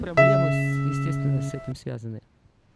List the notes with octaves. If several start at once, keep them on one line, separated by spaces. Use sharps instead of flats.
C#3 E5